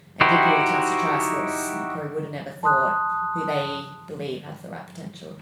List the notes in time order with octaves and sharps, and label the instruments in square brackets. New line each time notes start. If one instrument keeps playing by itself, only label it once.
[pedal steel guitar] D#4 E4 F#4 G4 C5
[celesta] A5 C6 D#6 F#6